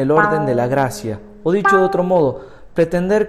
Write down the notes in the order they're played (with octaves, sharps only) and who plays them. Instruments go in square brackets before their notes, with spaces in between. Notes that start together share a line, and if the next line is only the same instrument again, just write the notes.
[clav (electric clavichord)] G#3
G4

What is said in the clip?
el orden de la gracia. O dicho de otro modo, pretender